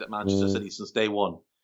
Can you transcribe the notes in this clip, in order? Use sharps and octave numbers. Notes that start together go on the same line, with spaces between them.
G2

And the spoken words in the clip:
at Manchester City since day one,